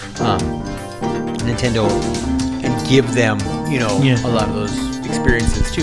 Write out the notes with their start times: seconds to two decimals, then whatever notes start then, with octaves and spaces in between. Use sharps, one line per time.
0.19 D#3 G3 A#3 F4
0.60 G2
1.01 D#3 G3 A#3 F4
1.42 G2
1.82 D#3 G3 A#3 F4
2.23 C3
2.64 D#3 A#3
3.05 C3
3.45 D#3 A#3
3.86 C3
4.27 D#3 A#3
4.69 C3
5.09 D#3 A#3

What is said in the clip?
um, Nintendo and give them you know Yeah. a lot of those experiences too.